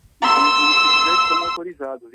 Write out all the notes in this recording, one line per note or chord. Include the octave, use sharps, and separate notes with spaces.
C6 E6